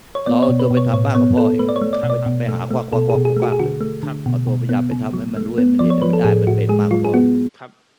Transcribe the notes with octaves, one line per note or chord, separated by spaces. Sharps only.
C#5
B3 D5
C#5
B2
B4
B2
C#5
A2 C#5
B3 C#5
B3 A4
A3 B4
D5
C#5
A3
D5
B2
D5
B2
A3
A3
B2 A4
G#4
B2
G#4
A3
F#4
G#4
D3 F#4
A3
D3
B2
B2
B3
C#3
F#3
A3
B3
F3 D5
C#5
F3 B4
A4
A2 G#4
A2 F#4
G#3 G#4
F#3 F4
G#4
B3 F#4